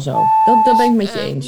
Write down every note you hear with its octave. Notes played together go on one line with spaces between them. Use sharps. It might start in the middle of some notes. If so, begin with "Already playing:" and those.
A5